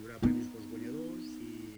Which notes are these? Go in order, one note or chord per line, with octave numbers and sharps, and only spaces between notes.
B3 D#4